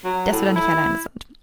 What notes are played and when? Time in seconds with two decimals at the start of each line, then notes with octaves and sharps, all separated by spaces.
0.04 F#3
0.32 A2
0.56 E4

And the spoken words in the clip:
dass wir da nicht alleine sind.